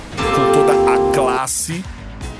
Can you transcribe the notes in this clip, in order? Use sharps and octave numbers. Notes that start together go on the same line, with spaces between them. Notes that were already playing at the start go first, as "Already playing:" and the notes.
A#3 C4 E4 F4 G4 A4